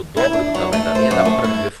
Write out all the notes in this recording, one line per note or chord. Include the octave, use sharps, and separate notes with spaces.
E4
D4
F#3
A3
C5
F#2
A3
E4